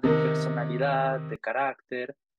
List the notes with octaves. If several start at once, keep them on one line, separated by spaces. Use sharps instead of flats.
C3 D#3